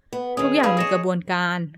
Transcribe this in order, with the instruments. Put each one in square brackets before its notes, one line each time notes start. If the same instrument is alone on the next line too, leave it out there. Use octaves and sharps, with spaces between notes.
[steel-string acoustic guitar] B3
[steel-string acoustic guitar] D#3 C#4 [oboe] G#4 [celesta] D#6
[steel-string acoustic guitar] G3 D4 [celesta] B4 F5 B5
[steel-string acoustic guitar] D#4 C#5 [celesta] D#6 A#6 E7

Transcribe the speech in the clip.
ทุกอย่างมีกระบวนการ